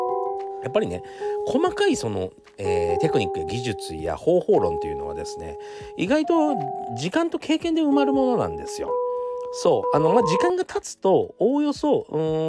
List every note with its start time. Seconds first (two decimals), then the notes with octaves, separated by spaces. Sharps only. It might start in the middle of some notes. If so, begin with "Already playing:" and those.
Already playing: F#4 B4 C5 F#5 B5 C6
0.09 G4 G5
0.26 G4 G5
1.21 G#4 G#5
2.65 G#4 G#5
2.89 G4 G5
3.12 G4 G5
4.56 G#4 G#5
6.24 F5
6.36 F#5
6.48 G4 G5
7.91 G#4 G#5
8.88 B4 B5
9.83 B4 B5
10.06 A#4 A#5
10.23 C6
10.31 B4 B5